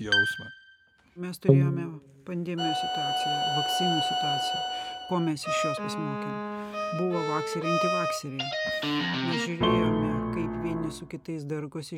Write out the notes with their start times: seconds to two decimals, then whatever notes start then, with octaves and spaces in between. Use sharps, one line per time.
0.12 G6
1.49 C#3
2.59 F#5 F#6
5.45 D#5
5.80 G#3
6.73 D#5
7.12 A4
7.63 D#5
8.40 F5
8.52 D#5
8.83 D3
9.00 F2
9.14 C3
9.32 A#3
9.60 A#1 B2 A3 C6 C#6 G7